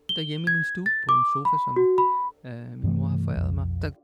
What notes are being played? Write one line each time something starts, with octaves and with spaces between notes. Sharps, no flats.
G7
G#6
A6
D6
B5
F#4
B5
G2 C3 E3 A3
B1 F2